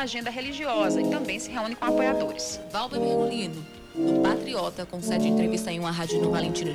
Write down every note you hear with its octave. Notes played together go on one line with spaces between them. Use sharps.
E3 G#3 C4 D#4
G#3 B3 D#4
D#3 G3 A#3
D3 G3 C4 E4
D3 F#3 A3
F3 G#3 C4 F4 G#4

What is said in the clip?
agenda religiosa e também se reúne com apoiadores. Valber Virgulino, do Patriota, concede entrevista em uma rádio no Valentino